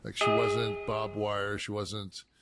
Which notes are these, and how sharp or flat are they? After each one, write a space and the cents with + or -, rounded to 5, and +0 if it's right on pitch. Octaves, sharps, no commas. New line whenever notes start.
G#4 -30 D#5 +25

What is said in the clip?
Like she wasn't Barb Wire. She wasn't,